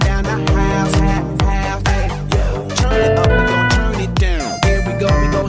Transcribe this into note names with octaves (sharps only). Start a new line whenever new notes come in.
D#3 G3
A3 D4 F5 C6
B3 B4
F5
D5
D3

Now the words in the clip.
down the house, house, house. Hey, yo. Turn it up and don't turn it down. Here we go, we gon'